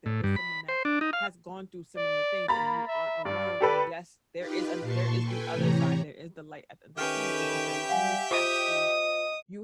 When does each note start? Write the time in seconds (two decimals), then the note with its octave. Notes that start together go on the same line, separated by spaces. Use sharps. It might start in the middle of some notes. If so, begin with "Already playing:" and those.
0.06 A2
0.24 G2
0.36 B5
0.69 C5
0.85 D4
1.01 D#4
1.13 F5
1.97 D5
2.48 A#3 A#5 B5 A6
2.87 E5
3.25 G2 D5
3.61 G4 A4 B4
4.39 D#4 F4 G4 B4
4.81 A#2 A5 C6 C#6
5.23 A4 B4 G5 G#5
5.53 A2 C3 E3 G4 C#5 A#5
6.98 D#3 C#4 G4 A4 B4 E5 G5 F6
7.41 E7
7.89 G3 F5 F#5 G#5
8.31 F4 C5 D#5 D#6